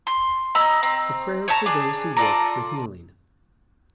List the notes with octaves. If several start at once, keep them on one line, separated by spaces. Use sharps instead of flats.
C6
D#5 A#5 B5 E6
C4
C#5 E5 A5 A#5
D4 G#4
F4 A4 D5 A#5